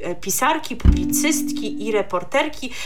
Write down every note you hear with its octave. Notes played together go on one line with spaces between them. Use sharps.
B3 D4